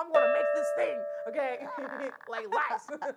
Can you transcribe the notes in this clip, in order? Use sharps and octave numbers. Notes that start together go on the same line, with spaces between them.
D5 E5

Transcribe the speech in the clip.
I'm gonna make this thing, okay? like lice.